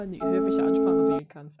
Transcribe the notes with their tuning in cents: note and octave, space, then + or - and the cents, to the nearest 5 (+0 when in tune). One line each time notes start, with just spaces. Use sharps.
A3 -25 C#4 -20 A4 +0